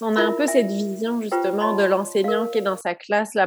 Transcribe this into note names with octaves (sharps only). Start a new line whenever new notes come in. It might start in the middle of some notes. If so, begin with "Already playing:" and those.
E4 F4 A#4 E5 B5
E5 G#5
F4 G4 B4 C5 G5
C#5 D#5 A5 B5 C6
A#4 F5